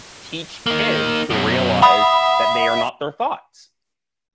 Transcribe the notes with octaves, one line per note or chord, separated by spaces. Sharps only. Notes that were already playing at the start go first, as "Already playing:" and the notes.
A#3 D#4
F#2 B2
E5 F#5 B5 D#6